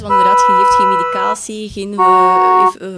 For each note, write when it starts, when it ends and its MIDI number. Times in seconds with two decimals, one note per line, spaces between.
0.10 1.32 71
0.10 1.32 83
0.10 1.32 88
1.99 2.68 66
1.99 2.68 82
1.99 2.68 85